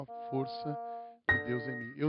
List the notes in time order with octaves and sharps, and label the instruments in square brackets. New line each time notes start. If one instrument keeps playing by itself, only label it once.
[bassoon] A#3
[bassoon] D3 [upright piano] A#6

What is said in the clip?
a força de Deus em mim. Eu